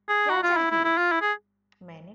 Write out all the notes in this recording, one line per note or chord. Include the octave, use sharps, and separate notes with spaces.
G#4
F#4
F4
E4
E4
E4
F4
E4
G#4